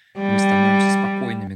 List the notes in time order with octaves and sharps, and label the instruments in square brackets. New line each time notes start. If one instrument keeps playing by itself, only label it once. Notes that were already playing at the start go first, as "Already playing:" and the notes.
[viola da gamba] G3